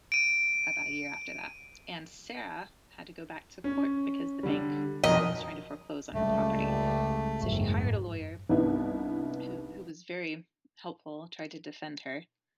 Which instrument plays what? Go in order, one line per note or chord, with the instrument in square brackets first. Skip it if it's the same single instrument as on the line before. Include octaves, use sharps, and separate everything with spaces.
[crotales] D7 D#7
[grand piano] C#4
D3 G3
[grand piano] B1 F2 A#4 [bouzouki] D#5
[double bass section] C#2 G3 [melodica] A3
[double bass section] F#1 G#2
[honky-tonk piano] C2 G2 B3 D#4 E4